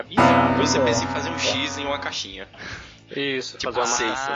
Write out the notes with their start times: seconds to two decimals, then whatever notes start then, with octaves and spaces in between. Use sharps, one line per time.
0.17 F#2 C3 B3 E4 D5 F5